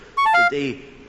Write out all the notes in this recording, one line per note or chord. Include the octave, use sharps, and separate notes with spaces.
C#6
A5
F5